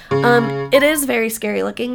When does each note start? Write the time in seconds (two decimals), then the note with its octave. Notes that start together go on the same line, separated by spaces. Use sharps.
0.11 C#3
0.75 C6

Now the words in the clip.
Um it is very scary looking.